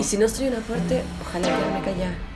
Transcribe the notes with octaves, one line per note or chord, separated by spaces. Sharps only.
G1
F3
C#2
D#3 A3 C4
E1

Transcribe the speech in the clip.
Y si no soy un aporte, ojalá quedarme callada.